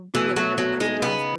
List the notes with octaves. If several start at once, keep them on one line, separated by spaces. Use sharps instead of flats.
B2 E3
F#3 A3
B2 F#3
G#3 D#4
C#3 B3